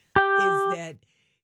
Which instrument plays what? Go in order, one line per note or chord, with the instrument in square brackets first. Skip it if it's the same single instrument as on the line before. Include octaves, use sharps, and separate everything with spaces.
[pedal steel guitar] G4 G5